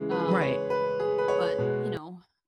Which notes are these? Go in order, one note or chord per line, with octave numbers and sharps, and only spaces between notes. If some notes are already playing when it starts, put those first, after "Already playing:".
Already playing: C#3 E3 G#3
B4
G#4
B4
C#5
B4
G#4
B4
C#5
B2 G#3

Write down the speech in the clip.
Um, right. But you know,